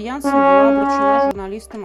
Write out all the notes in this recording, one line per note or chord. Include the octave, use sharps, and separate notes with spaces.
C#4
C#4